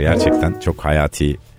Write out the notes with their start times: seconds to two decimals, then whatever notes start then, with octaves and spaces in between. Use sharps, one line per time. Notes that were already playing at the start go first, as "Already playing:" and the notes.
0.09 B3
0.14 A#3
0.20 D#4
0.26 F#4